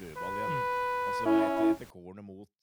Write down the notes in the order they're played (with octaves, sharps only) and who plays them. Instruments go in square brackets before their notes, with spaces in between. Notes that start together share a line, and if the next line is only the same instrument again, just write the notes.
[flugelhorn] B4
[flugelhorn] C#4 [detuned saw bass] E4